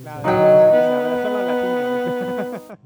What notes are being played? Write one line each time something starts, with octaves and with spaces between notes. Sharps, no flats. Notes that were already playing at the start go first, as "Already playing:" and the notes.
F#3 D#4 G5
B3